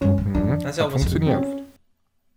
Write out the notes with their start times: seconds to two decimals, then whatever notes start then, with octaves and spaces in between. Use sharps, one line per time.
0.01 G2 C#4
0.18 F#2
0.34 F2 D4
1.02 F2
1.27 C4
1.36 C#4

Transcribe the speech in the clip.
Mhm. hast ja auch funktioniert.